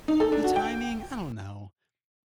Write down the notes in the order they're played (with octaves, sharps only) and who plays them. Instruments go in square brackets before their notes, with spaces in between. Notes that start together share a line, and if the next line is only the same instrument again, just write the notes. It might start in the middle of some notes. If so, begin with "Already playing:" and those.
[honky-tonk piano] D#4
A4
D4
F#4
G5